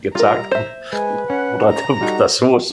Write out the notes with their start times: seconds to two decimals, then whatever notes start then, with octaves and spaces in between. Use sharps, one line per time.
0.15 G3 F4 A#4 A#5
0.51 C5 E5
0.93 G#3 B4 G#5
1.30 C#4 F#5
1.69 A#5
2.01 G3 D#4 F#4 A4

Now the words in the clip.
gezeigt, wo der. Soos